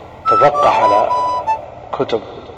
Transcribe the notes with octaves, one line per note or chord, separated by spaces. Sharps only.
E6
D6
A5
B5
B5
A5